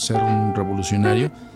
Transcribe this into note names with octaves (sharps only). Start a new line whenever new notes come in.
G4
F#4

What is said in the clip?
ser un revolucionario,